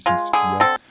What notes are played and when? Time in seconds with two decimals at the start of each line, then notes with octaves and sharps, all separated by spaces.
0.06 G#3 F4
0.33 D3 G#4
0.60 C4 A4